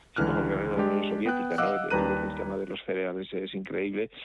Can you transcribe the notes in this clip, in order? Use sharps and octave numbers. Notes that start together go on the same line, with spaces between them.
C#2 D3 E3 F6 F#6
G#3 D4 G4
B3 G5 F#6
D#5 F5 F#5 D6 E6 F#6
D#2 G3 B4 A#5 F#6 D#7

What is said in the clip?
siempre fue el granero de la Unión Soviética, ¿no? Y el, tema de los cereales es increíble